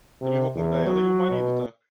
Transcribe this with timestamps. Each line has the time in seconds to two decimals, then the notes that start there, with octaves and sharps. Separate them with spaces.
0.21 C3
0.55 E2
0.85 F#3
1.30 B2